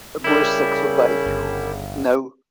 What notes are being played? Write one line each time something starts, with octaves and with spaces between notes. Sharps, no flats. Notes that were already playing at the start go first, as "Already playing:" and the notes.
C#3 G3 E4 A#4
G1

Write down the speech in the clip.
'n boostuk verby. Nou